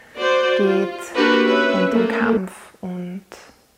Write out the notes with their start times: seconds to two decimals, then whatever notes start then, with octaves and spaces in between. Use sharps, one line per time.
0.17 F#4 C5 D5
0.65 F4
1.14 A#3 D4 F#4 G4 A#4 B4
1.46 C#4 B4 E5
1.90 A3 A#3